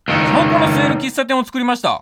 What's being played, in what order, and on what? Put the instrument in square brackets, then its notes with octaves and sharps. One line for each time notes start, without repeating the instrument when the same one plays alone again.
[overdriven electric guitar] C#2 D#3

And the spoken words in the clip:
タバコの吸える喫茶店を作りました。